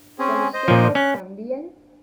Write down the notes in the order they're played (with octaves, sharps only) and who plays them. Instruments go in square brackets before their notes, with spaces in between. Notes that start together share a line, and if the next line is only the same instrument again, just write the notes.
[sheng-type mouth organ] C4 C#4 G#4
C5 D#5
[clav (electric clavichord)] A#2 F3
[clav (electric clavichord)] C#4 [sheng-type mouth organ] F#6